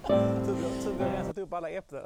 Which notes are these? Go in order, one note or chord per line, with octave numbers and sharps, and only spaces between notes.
A2 G3 C4 D5
F2 C3 G3 C4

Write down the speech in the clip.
tur, vi, tur vi har rensat upp alla äpplen.